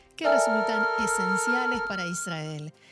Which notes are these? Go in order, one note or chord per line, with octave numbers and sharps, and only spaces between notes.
A4 A#4 D5 E5 G#5 F6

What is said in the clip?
que resultan esenciales para Israel.